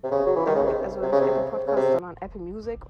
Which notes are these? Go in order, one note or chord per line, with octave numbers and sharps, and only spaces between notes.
C3
C#3
F#3
E3
D#3
C#3
C3
C3
C#3
C3
C#3
C3